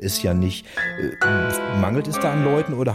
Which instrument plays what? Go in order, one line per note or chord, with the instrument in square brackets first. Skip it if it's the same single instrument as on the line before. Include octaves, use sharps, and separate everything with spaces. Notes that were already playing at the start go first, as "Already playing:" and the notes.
[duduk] A3
[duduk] F3 [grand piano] G#6 A6 B6
[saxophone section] F3 E4 B4 [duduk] G#3 [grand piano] F#4 [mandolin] F#6
[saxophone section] C#3 C4 C#4 [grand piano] D6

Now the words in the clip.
es ja nicht. Äh, mangelt es da an Leuten oder